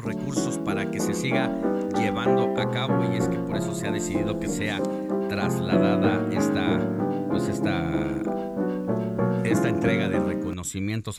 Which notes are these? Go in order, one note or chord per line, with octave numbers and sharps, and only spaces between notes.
D3 F#3 A3
E3 G#3 C#4 F#4
E3 G3 A#3
F3 G#3 B3 D#4 F#4
G3 A#3 C#4 E4 G4
G3 B3 D#4
G3 B3 D4 G4
G3 C4 E4 G4
B2 G#3 C4
B2 F#3 A#3 C#4 F4
F3 A#3 C#4 F#4
C#3 F3 G#3 C#4 E4
F3 A3 D4 F4
E3 G#3 C4 F4
D3 F#3 A#3
G3 C4 D#4
G3 C4 E4 G4
C3 F3 G#3
D3 F#3 B3 E4
A2 F#3 A#3 D#4 F#4
D#3 G#3 C#4
A2 F#3 A#3 D4
D3 G3 B3 D#4 G4
C3 E3 G#3 C#4 F4
C#3 E3 G#3 C4
E3 G#3 C4 D#4
G3 B3 E4 G4
F#3 B3 D4 F#4
A#2 F#3 A3
B2 F#3 A#3
E3 G#3 C#4 F4
C#3 F#3 A#3
G3 C4 D#4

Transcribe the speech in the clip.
recursos para que se siga llevando a cabo y es que por eso se ha decidido que sea trasladada esta pues esta esta entrega de reconocimientos